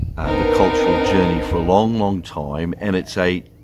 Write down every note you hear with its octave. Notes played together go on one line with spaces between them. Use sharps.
B3 C4 D4 D#4 A#4 B4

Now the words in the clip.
uh, the cultural journey for a long, long time, and it's a